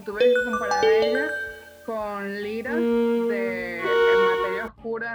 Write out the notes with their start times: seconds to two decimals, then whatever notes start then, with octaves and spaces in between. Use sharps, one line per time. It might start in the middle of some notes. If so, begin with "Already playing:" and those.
0.20 B4
0.36 F#6
0.53 D6
0.71 G#5
0.83 A4
1.02 D5
1.15 G6
1.29 G6
2.69 A#3
3.81 F#4 A#4